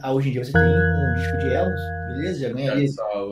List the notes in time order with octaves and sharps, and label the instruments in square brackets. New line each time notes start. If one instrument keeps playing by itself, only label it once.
[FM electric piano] F2 E3 A#4 F5 F#6 G#6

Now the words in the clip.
Ah, hoje em dia você tem um disco de Elons, beleza? Já ganha ali salva.